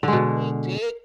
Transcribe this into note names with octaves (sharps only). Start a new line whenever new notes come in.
B2 D3 G#3